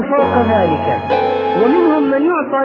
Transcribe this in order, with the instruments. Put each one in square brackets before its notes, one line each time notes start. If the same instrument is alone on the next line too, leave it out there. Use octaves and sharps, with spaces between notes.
[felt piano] F#2 A#3 [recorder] G#5
[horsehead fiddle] C4 A4 [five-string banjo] B4 C5 G5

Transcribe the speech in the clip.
فوق ذلك. ومنهم من يعطى